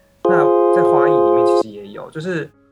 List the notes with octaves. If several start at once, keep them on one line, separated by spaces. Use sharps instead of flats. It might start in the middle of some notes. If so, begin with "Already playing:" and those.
F4 G#4 C5